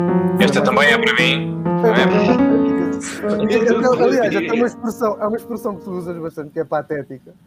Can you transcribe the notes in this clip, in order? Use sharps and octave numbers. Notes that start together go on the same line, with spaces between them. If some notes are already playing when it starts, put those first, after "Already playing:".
Already playing: F3
F#3
G3
G#3
A3
A#3
A3
E3
F3
F#3
G#3
B3
C#4
A3
G#3
A3
A#3
A#3